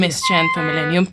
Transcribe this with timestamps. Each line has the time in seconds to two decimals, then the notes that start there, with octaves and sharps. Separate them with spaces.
0.23 C6
0.56 B3